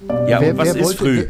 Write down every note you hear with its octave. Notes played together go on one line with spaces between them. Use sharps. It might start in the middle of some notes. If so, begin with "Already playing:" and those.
Already playing: G3
B2 D5
C4
G3
G3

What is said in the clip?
Ja, wer, und was ist wollte, früh?